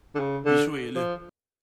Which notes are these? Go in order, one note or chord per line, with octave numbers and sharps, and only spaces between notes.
D3
C#3
D3
F3